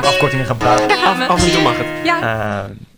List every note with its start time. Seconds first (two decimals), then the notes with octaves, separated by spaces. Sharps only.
0.03 F#4 C#5
0.61 G#2
0.89 B3
1.36 D#3 F4